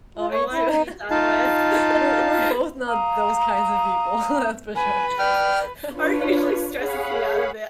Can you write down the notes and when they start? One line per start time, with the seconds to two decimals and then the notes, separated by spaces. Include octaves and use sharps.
0.18 F4
0.31 C#5
0.52 E4
0.68 D#4
1.11 D#4 F4 F5 A5
2.87 F5 A#5 D#6
4.76 B4 G#5
5.19 D5 G5 F6
5.91 D4 F4 B4 C#5
6.76 G#4 C#5 F5 F#5 B5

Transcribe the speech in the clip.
Oh, I want too. to be done with. we're, we're both not those kinds of people, that's for sure. Art usually stresses me out of it.